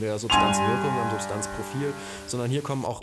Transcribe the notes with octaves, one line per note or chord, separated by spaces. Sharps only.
G2 G#5 C6 F7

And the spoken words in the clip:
der Substanzwirkung, am Substanzprofil, sondern hier kommen auch